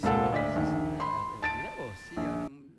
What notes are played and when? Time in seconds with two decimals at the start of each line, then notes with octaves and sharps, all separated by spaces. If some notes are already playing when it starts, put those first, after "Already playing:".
0.03 C#2 A#2 A4 F#5
0.33 D2 D5 D#5 B6
0.55 A#1 D#2
1.00 B5 C6
1.42 A5 A6 D7
2.17 A#1